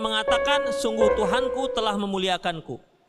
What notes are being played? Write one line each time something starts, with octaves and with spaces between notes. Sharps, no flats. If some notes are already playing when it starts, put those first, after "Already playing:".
Already playing: C#5
C#5
C5
B4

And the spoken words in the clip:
mengatakan, "Sungguh Tuhanku telah memuliakanku."